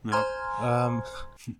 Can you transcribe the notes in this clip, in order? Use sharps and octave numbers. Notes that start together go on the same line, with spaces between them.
C5 G#5 A#5 C6 F6 G#6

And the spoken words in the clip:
Ja. Ähm,